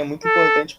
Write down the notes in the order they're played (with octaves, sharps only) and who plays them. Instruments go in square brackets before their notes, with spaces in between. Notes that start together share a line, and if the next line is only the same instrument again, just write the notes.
[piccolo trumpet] A4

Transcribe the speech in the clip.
é muito importante